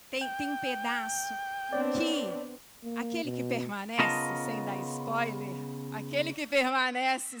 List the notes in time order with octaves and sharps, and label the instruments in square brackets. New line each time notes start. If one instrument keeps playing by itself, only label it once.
[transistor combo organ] G5
[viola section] B3 C4 D4 [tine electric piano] C#5 D5
[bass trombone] A#3
B2
[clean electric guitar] C#3 B3 F4 A#4 D#5 A5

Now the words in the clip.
tem, tem um pedaço que aquele que permanece sem dar spoiler, aquele que permanece